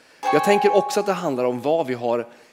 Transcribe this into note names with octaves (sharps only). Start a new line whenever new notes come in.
G#4 C5 G5 C#6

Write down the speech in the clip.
Jag tänker också att det handlar om vad vi har